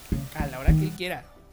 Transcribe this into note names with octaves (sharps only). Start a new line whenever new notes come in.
C#3
D#3
D#3